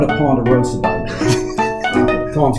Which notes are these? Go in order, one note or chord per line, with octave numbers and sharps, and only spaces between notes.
A3 F#5
D4 F#4
A3 A5
D#4 F#4
A3 A5
F#5
D#4 F#4
D#5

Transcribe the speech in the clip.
to Ponderosa, by the way. Uh, Tom's